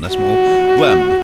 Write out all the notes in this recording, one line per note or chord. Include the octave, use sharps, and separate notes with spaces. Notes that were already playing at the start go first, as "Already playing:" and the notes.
F#4